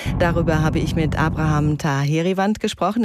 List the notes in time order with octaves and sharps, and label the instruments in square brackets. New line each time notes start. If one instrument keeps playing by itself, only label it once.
[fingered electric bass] F#1 B1 F2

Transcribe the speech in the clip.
Darüber habe ich mit Abraham Taheriwand gesprochen.